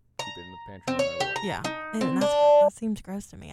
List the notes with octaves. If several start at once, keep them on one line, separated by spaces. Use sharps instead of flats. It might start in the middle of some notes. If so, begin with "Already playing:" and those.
A#5
C4
C#5
G4
A#5
D#4
C4
D4